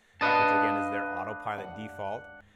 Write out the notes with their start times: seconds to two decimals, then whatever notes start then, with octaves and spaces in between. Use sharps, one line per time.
0.21 D4 B4 D#5 F5 A5
1.58 F#5